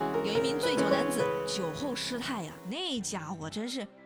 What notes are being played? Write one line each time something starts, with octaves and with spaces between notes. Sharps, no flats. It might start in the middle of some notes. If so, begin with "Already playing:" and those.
Already playing: C#3 E3 G#3 C#4 F#4 G#4
A#4
C#3 A#4
B4
E3 G#3 C#4
C#5
C#3 B4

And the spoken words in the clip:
有一名醉酒男子酒后失态呀，那家伙真是